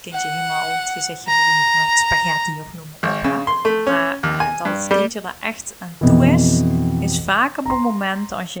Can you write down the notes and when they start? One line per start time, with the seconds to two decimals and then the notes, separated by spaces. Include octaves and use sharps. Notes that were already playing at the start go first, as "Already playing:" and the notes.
0.13 F#5
1.28 A#5
3.03 G#1
3.24 C#3
3.47 C6
3.65 A3
3.87 C#4
4.23 D#2
4.40 G#5
4.65 G2
4.91 G3
6.01 F2 B2 E3
7.66 A#5 C6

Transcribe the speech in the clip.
kindje helemaal het gezichtje vol heeft met spaghetti of noem maar op. Hè. Maar uh, dat het kindje er echt aan toe is, is vaak op het moment als je